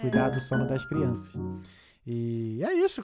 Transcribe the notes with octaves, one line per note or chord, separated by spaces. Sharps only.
C2 A#2 G#3 G#6
G#6
C2 A#2 G#3 F#6
F6
F#2 D#3 F#3 D#6
F#2 D#3 F#3